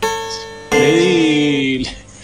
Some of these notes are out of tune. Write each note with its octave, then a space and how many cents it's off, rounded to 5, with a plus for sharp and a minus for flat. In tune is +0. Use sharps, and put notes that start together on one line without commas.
A4 +35 C#5 -10
D3 +0 A#3 +30 C5 +0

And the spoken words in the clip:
le di